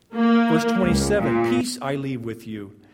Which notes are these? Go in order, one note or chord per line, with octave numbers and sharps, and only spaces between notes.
A#3
C#2
A#2